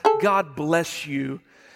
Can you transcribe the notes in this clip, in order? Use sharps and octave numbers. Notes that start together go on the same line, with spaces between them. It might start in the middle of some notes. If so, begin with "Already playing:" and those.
G#4 A4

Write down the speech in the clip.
God bless you